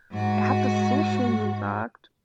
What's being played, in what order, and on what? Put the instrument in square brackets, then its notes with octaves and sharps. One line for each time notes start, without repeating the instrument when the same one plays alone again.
[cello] G#2 F#4